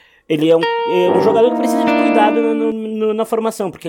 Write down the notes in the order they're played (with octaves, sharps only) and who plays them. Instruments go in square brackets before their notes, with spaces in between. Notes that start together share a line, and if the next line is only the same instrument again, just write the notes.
[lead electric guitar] A#4
[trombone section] A1 G2
A#3 D#4 E4
[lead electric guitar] D4